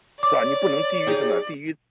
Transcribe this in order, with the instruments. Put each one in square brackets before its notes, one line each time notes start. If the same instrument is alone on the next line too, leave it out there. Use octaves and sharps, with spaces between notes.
[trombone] C#5 [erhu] D5 [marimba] D6
[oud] D#4 G4 G#4